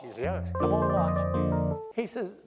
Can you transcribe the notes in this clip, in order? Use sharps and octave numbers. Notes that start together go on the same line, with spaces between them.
F2
C5
D3 F3 A#3 D5
C5
D5
F2 D#5
D#5
D5
D3 F3 A#3 C5
A#4
A4